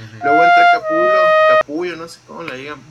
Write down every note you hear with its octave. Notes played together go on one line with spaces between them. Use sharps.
F5
D#5